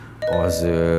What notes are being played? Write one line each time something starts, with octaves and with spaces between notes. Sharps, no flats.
D#5
B4
D5